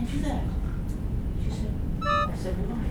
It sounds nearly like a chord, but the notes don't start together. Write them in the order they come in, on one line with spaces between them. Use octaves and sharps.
E6 D5 D#6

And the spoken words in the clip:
can't do that. She said, I said, why?